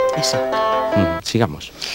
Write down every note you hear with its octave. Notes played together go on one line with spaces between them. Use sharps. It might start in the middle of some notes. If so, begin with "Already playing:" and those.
Already playing: G4 C5
C3
C3
A3
C3
E4